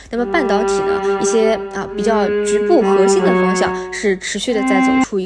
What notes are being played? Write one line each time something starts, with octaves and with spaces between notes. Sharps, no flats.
G3
G#3
G3
F#3
C4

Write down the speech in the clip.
那么半导体呢，一些啊比较局部核心的方向是持续的在走出一。